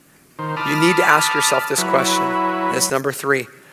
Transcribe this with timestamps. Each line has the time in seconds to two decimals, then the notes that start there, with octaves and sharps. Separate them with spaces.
0.39 D#3 C5
0.56 A5 B5 D6 D#6 F6
1.78 F#3 E4 B4